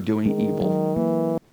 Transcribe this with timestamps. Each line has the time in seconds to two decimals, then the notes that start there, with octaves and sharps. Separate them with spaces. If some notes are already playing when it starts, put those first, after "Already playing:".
0.25 D#3 G#3
0.61 D#3 F#3
0.96 E3 A#3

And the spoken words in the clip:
doing evil.